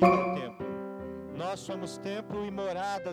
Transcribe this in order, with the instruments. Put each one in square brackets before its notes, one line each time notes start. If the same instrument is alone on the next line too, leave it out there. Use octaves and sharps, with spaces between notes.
[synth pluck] F#3 F4 C6 C#6 D7